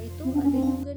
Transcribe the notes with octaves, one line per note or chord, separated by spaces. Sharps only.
C4
D4
C#4
C4